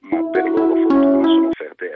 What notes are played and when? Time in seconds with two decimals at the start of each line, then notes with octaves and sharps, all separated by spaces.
0.12 E4
0.35 F#4
0.57 E4
0.90 C#4
1.24 E4